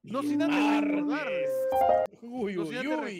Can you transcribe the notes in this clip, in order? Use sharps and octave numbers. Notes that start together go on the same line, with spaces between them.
D4
C5
G5
F5
D#5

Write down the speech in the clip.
No sin antes martes. recordarles. Uy, No uy, uy.